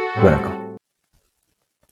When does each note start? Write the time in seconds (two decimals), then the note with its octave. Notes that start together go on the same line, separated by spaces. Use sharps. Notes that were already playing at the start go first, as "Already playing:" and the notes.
Already playing: F#4 A4
0.16 A2 G3 C4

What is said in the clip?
ぐらいか。